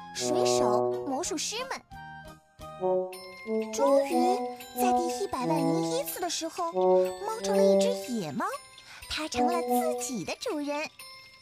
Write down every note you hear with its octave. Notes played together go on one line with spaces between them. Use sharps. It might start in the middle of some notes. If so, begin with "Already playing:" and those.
B2
F#3
A3
C#4
B3
B3
E3
F#3
G3
B3
B3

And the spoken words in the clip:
水手、魔术师们。终于，在第一百万零一次的时候，猫成了一只野猫，它成了自己的主人。